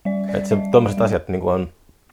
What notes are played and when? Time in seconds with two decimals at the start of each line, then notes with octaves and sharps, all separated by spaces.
0.05 G3 D5
0.29 D5
0.51 G3 D#5
0.74 F5
0.97 G3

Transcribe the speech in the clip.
Että se, tuommoiset asiat niin kuin on,